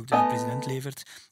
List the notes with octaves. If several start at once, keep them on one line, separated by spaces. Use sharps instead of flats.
A3 B3 D#5 G#5